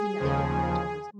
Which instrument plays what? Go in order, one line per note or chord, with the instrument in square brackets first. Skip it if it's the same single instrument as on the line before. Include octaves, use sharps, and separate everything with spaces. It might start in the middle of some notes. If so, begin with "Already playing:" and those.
Already playing: [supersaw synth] G#4
D#2 C#3 F3